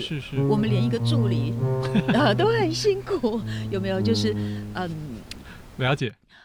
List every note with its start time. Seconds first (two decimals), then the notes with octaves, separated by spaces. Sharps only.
0.36 C#3
0.66 B2
0.96 A#2
1.56 C3
2.16 B2
3.35 A2
3.95 G#2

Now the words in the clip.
是是是，我们连一个助理啊 都很辛苦，有没有？就是嗯，了解。